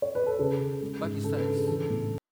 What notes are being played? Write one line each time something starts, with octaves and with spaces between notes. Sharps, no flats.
C#5
B4
A4
C#3 G#4
C#3
G#3
G#2
C#3 A4
B4
D4 A4
G#4
E3 A4
A2